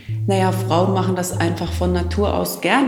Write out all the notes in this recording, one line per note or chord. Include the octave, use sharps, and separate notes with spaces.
A2
G#2
E2